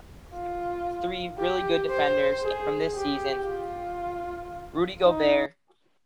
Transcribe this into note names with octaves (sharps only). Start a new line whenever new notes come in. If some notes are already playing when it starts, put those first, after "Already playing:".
F4
G4
C5
G#4
G4
F4
D#4